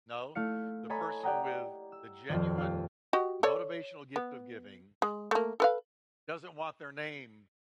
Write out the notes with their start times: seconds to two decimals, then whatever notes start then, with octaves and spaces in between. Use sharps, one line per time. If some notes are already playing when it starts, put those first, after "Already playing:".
0.35 A3 E4 F5 C#7
0.90 A4 C#5 D#5 G#5 A#5 B5
1.23 G4 D5 F#5 G5 A#5 D#6
1.92 E6
2.29 D#1 F2
2.58 F4 G4
3.13 F#4 G4 D#5
3.43 A4 C#5 D5
4.16 B3
5.02 G#3
5.31 A3 A#3
5.60 A4 B4 F5